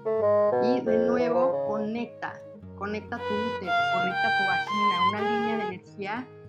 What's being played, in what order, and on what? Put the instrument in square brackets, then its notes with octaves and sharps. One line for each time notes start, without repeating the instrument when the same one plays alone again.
[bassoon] A3
G#3
B2
F2
E3
F3
C#3
[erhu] B4
F5
G5
C6
G#4